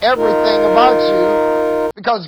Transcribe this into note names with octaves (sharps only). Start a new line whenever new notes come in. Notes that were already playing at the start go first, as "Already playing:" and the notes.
D#4 F4 A#4